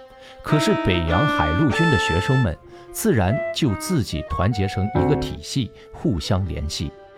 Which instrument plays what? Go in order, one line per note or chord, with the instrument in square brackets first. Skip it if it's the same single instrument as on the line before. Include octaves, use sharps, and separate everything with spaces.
[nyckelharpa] D#4 E4
D4
A4 A5
[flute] E5
D#4
D#5
C#6
F#5
[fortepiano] D2 C4